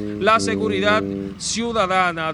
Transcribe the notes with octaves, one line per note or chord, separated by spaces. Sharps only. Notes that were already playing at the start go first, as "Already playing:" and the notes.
Already playing: G#2
G2
G2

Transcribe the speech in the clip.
la seguridad ciudadana.